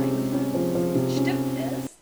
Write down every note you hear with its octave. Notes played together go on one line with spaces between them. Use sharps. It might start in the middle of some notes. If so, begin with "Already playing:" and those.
Already playing: C3 F3 G#3 C#4
G#3
C#4
F3
F3
C3
C#4